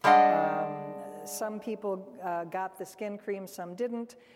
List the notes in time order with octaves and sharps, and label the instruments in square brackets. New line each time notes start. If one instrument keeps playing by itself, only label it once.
[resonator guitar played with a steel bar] G3 G#3 D4 D#5 F#5